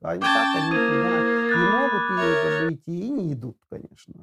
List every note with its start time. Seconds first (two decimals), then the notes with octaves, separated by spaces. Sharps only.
0.22 C#4 G5 A5 C#6 D6 G#6
0.71 A#3 E4 C5 D#6 G#6 D#7
1.49 B5 D6 F#6 A6
2.17 A#4 C#5 E5